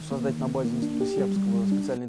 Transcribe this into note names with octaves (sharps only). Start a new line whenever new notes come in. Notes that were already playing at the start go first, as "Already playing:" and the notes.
Already playing: D#3
A#3
D#3
D#3
A#3
D4
G4
G3
G3
G3
D4